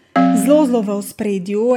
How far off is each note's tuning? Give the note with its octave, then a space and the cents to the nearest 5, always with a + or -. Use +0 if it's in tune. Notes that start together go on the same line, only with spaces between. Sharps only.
F#3 -30 C4 +0 F5 -5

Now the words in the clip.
zelo, zelo v spredju.